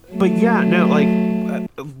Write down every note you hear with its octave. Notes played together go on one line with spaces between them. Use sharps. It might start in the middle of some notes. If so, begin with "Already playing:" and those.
F#3 A3